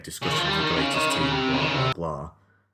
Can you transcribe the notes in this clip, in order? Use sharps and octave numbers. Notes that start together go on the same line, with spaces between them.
C#3
D#3
F3
G3
D#3
C3
C#3
D#3
C#3
C#3
C3
C#3
D#3
C#3
C3